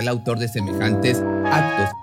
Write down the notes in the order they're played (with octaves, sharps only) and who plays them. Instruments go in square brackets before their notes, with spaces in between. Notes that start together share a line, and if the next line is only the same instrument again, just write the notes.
[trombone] G2 [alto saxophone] E4
[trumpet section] C#5 D#5 G#5